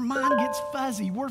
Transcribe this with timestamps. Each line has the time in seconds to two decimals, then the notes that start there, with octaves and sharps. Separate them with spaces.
0.16 C5
0.23 C6
0.31 D5
0.38 A5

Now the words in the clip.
mind gets fuzzy. We're